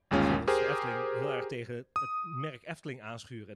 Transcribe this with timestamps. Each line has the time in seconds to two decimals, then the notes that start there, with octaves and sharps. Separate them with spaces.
0.11 G1 D#2 G#3 C#4 F4
0.48 G4 G#4 A#4 C5
1.96 D#6